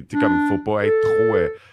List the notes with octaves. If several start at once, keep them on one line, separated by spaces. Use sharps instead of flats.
D4
A4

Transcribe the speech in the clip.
Tu sais, comme, faut pas être trop. euh,